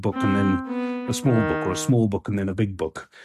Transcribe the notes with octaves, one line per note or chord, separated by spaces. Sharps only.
C4
B3
D#3